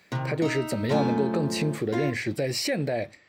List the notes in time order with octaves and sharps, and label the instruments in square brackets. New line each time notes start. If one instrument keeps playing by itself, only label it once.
[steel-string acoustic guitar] C3 D#3
D#4 E5
F#2 F3 A3 G#5
F4 F5